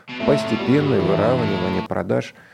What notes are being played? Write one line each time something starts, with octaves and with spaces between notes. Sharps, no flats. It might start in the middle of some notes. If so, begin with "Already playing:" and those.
B2
C3 A3
A2
B2
G3
G2
G2 E3
A2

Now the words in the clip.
постепенное выравнивание продаж,